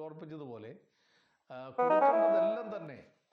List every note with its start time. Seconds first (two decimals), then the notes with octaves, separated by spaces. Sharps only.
1.79 B3
1.90 D#4
2.01 C#4
2.13 E4